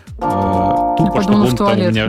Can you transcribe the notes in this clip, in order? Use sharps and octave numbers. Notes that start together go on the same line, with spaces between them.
F3 A#3 D4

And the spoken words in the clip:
э, тупо, чтобы он там у меня...